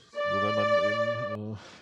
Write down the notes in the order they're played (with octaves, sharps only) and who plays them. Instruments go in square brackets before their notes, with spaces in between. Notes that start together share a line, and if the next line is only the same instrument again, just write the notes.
[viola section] D5